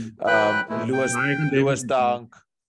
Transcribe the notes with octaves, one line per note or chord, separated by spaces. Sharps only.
E3 F#3 B4 G5 B5 F#6
E3 G#3 A3 E4
G5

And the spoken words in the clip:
Um Louis Louis Dunk.